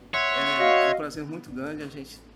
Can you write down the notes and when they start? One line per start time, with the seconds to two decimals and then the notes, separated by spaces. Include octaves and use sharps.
0.14 C#5 E5 F#5 C6
0.60 F#4 D#5 F5